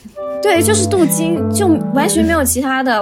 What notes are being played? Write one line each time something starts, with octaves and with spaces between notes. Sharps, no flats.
C4 G4 D5
G2 A3
E3 G3
G2 A3
E3 G3
E2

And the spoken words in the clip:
对，就是镀金，就完全没有其他的。